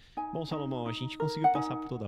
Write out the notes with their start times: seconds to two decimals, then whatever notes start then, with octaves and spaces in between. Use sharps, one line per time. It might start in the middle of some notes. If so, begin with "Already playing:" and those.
0.17 D#4 G#5
0.51 D#4 A#5
0.86 D#4
1.20 A#4
1.44 F#5
1.55 D#4 G#5